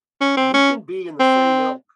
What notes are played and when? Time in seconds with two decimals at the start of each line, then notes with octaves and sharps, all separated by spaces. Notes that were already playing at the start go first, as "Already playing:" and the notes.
0.21 C#4
0.37 C4
0.54 C#4
1.20 C4